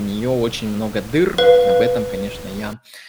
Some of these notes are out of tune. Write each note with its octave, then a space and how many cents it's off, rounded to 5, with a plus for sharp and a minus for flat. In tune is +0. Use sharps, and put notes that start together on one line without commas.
B4 +0 F5 +0